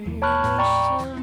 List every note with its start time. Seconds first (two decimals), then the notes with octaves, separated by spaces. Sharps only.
0.22 C#5 A5 B5 C#6 F6 F#6
0.58 D5 G5 A#5 B5 C#6